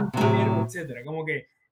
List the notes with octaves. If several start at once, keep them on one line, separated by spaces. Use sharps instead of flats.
A2 C3 F#3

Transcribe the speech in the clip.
no quiero, etcétera. Como que